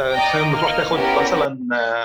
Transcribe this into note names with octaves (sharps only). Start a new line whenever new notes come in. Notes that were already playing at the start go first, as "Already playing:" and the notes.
D5 D#5 G5 A#5 D6
A#3 D#4 F6
B3 C#4 E4 G4 A#4